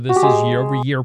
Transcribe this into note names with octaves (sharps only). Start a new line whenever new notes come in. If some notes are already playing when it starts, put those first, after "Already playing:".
F#4
G4
G#3